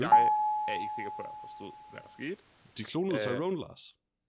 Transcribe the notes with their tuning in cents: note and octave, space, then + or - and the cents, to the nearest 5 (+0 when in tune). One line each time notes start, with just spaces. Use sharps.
G#5 +40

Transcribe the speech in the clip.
Jeg er ikke sikker på, at jeg forstod, hvad der skete. De klonede Øh, Tyrone, Lars.